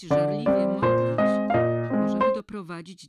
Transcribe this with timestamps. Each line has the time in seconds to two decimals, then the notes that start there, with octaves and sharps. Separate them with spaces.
0.10 D3 D5
0.46 G3 C4 D5
0.82 A#2 C5
1.18 G#3 C4 D#5
1.50 F5
1.54 A#2 D#5
1.90 G#3 C4
2.21 C5